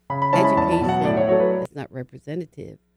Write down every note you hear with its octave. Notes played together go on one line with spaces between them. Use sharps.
C#3 B5
B5
G#3 C#4 E4 A5
B5
E2 A5
A5
B2 F#3
F#5
A2 D5
C#5
F#3 A3 C#5
B4